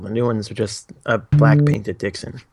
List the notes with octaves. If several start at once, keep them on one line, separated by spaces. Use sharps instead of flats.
D3